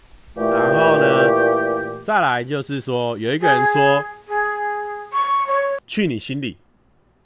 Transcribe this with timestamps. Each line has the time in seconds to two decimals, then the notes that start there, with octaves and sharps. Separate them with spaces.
0.36 A#2 E3 A3 G4
3.41 G#4
4.28 G#4
5.13 C#6
5.47 C#5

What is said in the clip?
然后呢，再来就是说，有一个人说去你心里，